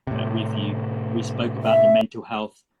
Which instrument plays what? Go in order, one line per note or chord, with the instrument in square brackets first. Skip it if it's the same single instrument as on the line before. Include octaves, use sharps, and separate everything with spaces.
[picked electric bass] A2 C3
[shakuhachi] E5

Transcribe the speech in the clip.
uh, with you. We spoke about the mental health